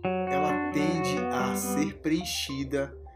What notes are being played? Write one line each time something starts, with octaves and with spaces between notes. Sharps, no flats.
F#3
F#4
D4
F#3
F#4
B3
G3
B3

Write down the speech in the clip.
ela tende a ser preenchida